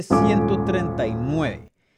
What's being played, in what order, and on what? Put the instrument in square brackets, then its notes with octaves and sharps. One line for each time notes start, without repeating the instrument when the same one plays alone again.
[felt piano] D#1 G#1 F3 C#4 A4 D6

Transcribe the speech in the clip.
139.